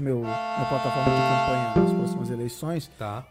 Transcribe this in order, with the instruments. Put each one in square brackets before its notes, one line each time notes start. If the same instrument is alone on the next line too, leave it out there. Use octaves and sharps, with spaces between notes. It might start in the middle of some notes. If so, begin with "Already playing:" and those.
[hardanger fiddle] A3 F5
[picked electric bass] C3
F3 G3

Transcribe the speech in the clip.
meu, minha plataforma de campanha nas próximas eleições, Tá.